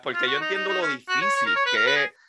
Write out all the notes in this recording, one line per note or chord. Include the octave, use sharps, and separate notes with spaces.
F4
F#4
D#4
D#4
D#4
C#4
F#4
C#5
C#5
A#4
C#5
B4
A#4
B4
G#4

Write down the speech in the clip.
Porque yo entiendo lo difícil que es,